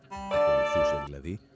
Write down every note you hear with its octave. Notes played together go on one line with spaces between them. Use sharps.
G3
D3 A4 D5
D2
D2